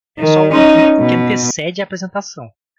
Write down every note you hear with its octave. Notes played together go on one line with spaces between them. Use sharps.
D#3
C#4 D#4
B2